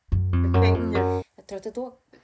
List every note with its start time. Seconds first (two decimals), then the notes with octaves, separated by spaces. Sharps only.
0.12 F#2
0.33 F2
0.54 F#2
0.74 F2
0.95 F#2